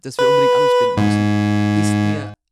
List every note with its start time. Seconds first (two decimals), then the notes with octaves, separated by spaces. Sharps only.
0.19 B4
0.97 G#2